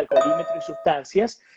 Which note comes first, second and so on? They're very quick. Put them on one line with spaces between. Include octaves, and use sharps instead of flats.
C#5 E5 D#6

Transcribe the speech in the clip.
alcoholímetro y sustancias